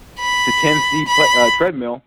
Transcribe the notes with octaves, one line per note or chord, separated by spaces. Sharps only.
B5
B5